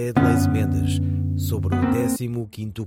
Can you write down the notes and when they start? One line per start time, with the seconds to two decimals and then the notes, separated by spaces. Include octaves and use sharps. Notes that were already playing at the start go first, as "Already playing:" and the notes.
0.16 F#2 D3 B3 C#4
1.72 B3
1.82 A#3 C4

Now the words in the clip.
Edleise Mendes sobre o 15º